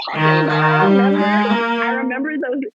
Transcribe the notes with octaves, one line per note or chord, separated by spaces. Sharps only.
D#3
D#3
G3
G#3
A#3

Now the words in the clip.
talking about? I remember, I remember those.